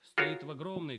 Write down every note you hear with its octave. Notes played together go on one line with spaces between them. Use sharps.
F4 F#4 G#4 A#4 C#5